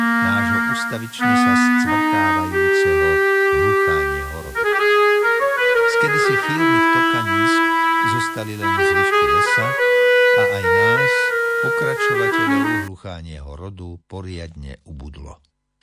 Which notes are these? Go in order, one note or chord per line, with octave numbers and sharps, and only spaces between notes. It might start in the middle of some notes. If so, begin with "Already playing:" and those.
Already playing: A#3
B3
D#4
G4
A#4
G#4
G4
G#4
A#4
C#5
B4
A#4
A#4
G#4
G4
D#4
E4
E4
E4
G4
G4
G#4
G#4
B4
C#5
B4
A#4
B4
A#4
G#4
G4
E4
C#4
D#4